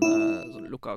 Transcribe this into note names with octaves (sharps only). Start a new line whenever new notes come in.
E4